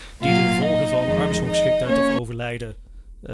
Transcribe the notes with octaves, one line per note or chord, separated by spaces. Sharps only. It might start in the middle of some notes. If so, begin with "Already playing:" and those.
A#2 F#3 A#3 F4 F5
D#4 D#5
F2 D#3 G#3
D#4 D#5
A#3 C#4 C#5